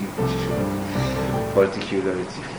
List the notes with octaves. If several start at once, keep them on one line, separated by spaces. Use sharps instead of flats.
C2 C3 F3 A3 A4
D5
G2 G3 C5
C2 C3 G3 D5
C5
A4 D5
A2 A3 D5 G5